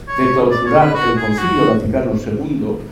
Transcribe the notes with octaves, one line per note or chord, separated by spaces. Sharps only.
C#5
D5
C#5
B4
F#4
G#4
G#4
F#4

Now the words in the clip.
de clausurar el Concilio Vaticano II,